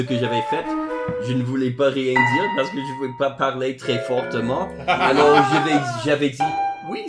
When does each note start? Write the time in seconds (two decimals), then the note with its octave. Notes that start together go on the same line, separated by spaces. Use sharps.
0.07 D5
0.23 A5
0.45 A5
0.64 D#4
0.88 B4
2.16 A#5 B6
3.82 F4 G#4 A4 C5 C#5 E5
4.18 D2 F3 B3 F4
4.36 A4 B4
4.90 G#2 A#3 C4 F4 G4 A5
6.40 G5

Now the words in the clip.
que j'avais fait. Je ne voulais pas rien dire parce que je voulais pas parler très fortement. Alors, j'avais, j'avais dit oui